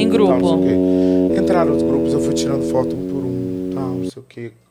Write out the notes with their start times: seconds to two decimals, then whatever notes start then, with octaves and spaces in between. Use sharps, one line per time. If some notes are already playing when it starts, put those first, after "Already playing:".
Already playing: F#2
1.29 E2
2.97 F#2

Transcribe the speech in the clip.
Em e Tal, não sei grupo. o quê. Entraram os grupos, eu fui tirando foto um por um, tal, não sei o quê.